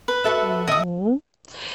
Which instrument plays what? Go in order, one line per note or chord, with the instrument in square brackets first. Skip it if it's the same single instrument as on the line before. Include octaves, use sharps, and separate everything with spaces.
[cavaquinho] B4
[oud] F#4 A4 E5
[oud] E4 [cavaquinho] D#5 D#6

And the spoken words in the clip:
Mhm.